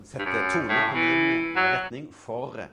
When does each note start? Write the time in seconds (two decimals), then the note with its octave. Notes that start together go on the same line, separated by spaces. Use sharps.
0.19 G2
0.26 F#2
0.69 A2
0.91 E3
1.56 F#3